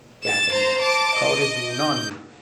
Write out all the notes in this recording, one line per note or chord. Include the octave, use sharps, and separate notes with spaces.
A6 E7
C5 A#5
A5 D6
D#5
G6